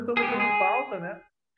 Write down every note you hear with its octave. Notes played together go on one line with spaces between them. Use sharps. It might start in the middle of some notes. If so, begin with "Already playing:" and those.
G#4
G4
B3
G#3
G#4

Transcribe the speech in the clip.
estão botando pauta, né?